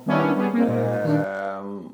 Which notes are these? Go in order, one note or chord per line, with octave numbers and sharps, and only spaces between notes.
D#3 G3 B3 C#4 D4 E4
G3 B3 G#4
A#3 C4
A#2
D#3 D4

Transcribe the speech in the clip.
Ah. Eh,